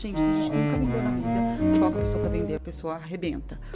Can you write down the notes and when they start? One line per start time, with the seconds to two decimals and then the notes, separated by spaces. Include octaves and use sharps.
0.14 D#3 D#4
0.50 D3
0.86 B2 B3
1.23 A#2 A#3
1.59 F#2 D#4
1.94 G#2 G#3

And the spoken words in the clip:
Gente, tem gente que nunca vendeu na vida. Você coloca a pessoa pra vender, a pessoa arrebenta.